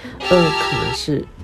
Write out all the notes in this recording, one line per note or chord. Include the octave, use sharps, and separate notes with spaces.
G4 A5 A#5 E6 F6 G#6